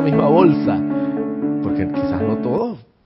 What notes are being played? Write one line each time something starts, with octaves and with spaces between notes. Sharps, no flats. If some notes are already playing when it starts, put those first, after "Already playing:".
Already playing: C#4
A3
D3
D3
C#4
A3
D3
D3
C#4
A3